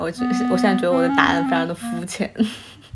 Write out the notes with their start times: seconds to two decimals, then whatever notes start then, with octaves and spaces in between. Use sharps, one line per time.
0.17 B3
0.91 C4
1.09 C#4
1.27 C#4
1.45 C4
1.82 A#3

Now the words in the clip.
我觉我现在觉得我的答案非常的肤浅。